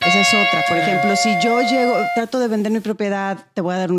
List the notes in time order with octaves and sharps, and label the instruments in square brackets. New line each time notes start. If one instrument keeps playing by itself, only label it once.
[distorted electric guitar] C#5 [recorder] F5